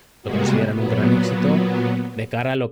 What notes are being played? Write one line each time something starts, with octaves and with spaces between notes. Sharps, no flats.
C3 G3 G#3 A#3 B3 F#4
A#2 F#3 B3